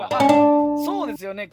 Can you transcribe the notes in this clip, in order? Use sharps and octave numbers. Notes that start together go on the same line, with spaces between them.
D4
C#4
D4